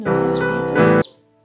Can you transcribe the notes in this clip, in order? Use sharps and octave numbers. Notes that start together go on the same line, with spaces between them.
C2 C3 E3 B4
B4
A2 E3 G3 B3 B4